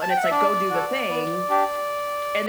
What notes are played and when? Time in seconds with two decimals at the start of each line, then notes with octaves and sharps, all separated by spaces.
0.02 A5
0.10 G5
0.17 F#5
0.23 E5
0.31 D4 D5
0.70 F#4 A4
1.10 B3
1.49 D4 G4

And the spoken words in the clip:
and it's like go do the thing and